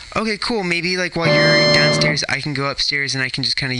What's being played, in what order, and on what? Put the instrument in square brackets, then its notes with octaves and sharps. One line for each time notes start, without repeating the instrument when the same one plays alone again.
[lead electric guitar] D#2 F#4 [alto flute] D5 [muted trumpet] C6